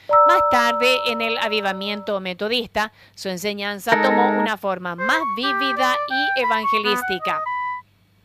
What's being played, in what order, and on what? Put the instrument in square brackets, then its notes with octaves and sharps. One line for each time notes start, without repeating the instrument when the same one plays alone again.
[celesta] D5 A#5 E6
[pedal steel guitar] G#3 D#4 A4 A#4
[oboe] C5
C#6
G4
D5
G5
B5
C#6
B3
F#5
D#5
B5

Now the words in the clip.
Más tarde, en el avivamiento metodista, su enseñanza tomó una forma más vívida y evangelística.